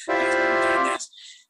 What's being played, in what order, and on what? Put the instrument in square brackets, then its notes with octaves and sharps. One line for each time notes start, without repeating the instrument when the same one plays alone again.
[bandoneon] E4 F4 G4 C5 D5 E5